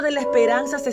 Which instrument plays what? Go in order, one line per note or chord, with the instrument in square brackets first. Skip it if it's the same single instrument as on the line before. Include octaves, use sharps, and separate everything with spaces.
[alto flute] C#4 [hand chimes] B4 C5 B5 [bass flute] D5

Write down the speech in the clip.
de la esperanza se